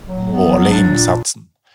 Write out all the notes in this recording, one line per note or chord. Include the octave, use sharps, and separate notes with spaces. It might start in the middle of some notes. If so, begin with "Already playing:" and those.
F#3
B3
F#3
D4
A#2